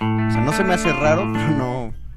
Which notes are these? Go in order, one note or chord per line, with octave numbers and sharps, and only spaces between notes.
A2
A3
D4
A3
D4
F4
A2
A2
D4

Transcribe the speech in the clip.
o sea, no se me hace raro, pero no,